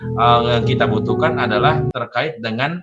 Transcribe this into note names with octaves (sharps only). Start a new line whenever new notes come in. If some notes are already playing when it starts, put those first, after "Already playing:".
Already playing: E1 E2 B2 G#3 A4
A4
B1 A2 F#3 G#4
F#4
E1 D2 C#3 F#4